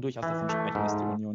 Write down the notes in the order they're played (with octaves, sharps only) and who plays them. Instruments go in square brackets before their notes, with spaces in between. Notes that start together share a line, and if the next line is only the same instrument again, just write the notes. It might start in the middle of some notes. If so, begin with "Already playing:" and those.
[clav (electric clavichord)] E3
A3
G#2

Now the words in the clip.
durchaus davon sprechen, dass die Union